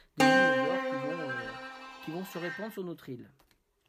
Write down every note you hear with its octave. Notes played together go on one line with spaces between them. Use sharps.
C4